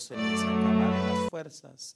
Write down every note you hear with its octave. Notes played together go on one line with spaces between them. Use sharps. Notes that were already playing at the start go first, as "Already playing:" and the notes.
F#2 F#3 A3 D5
B4